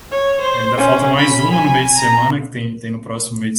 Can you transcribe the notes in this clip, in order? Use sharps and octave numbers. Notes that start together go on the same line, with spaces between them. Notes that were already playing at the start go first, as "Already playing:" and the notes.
C#5
C5
C#4
B5
G#5
A#5